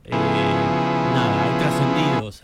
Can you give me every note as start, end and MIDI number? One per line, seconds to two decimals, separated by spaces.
0.12 2.19 49
0.12 2.19 53
0.12 2.19 59
0.12 2.19 64
0.12 2.19 68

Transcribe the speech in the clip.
eh, nada, hay trascendidos.